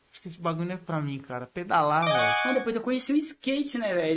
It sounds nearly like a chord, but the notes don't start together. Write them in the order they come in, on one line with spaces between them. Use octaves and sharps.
D6 D#5 G#5 F#5 C#6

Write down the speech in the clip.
esse bagulho não é pra mim, cara. Pedalar, velho. Mano, depois eu conheci o skate, né, velho?